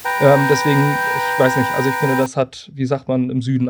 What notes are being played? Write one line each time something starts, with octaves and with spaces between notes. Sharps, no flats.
B4 G5 A#5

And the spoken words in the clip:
Ähm, deswegen, ich weiß nicht, also ich finde, das hat, wie sagt man im Süden,